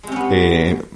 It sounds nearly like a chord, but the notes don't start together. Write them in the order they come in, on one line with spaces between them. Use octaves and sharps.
G#3 C3 C#4 B3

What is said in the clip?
Eh,